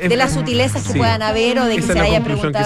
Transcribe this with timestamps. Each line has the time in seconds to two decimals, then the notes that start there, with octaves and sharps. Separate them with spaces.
0.17 C#4
0.31 D#3
0.52 G#2
0.85 G2
1.28 C4
1.46 A#3
1.93 C2
2.18 A#3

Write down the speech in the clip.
es- de las sutilezas que sí. puedan haber o de que se haya preguntado